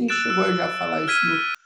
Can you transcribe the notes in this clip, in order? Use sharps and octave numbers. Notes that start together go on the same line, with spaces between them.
E6 F#6 A6 D7 E7
E6
F6 G#6 B6 D#7